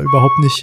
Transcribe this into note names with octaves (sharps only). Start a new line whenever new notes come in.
C#6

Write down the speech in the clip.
überhaupt nicht